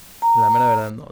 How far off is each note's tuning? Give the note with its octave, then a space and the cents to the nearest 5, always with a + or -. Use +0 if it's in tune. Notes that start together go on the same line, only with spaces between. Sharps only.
A#5 -15